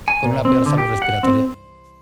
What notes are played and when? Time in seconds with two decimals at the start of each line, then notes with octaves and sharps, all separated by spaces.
0.08 G#5
0.24 A#2
0.45 C4
0.66 D3
0.78 G4
1.02 F#5
1.23 C4